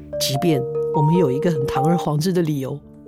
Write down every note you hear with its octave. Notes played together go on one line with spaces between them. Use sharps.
D5
F5
A#4
A#4
A#5
A#4
A#4
A#4
G5